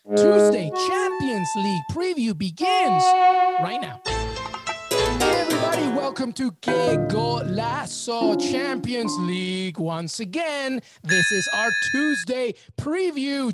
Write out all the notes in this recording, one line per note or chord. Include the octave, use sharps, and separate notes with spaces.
G#2
F#4
A5
F#4
E4 G#4 B4 C#5 D#5
E2
D#4 G4 G#4 A#4 D#5
B4
A2 C3 G3 D#4 E4
G#2 E3 F#3
E3 G4 F5 B5 G6 B6
D#1 D3 E4 F4 D#5
F3 C#4 D4 E4 F4
D4 C6
G#6 A6 D#7